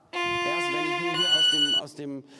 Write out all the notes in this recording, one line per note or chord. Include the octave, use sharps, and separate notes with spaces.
F4
F#6